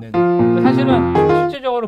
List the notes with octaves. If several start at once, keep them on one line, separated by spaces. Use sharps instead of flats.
F3 F4
A#2
C3
F2
D#3 G#4
F4